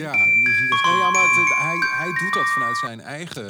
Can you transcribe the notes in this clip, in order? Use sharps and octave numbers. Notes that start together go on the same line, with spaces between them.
D7
G#6
C#6
C6
D7
C#7
G6
A#6
D6